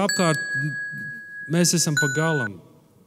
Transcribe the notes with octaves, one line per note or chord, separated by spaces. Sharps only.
G#6
F#6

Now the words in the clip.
apkārt, mēs esam pa galam.